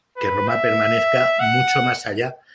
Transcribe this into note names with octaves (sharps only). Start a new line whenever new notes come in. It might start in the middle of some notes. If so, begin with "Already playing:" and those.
B4
E5
F#5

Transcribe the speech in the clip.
que Roma permanezca mucho más allá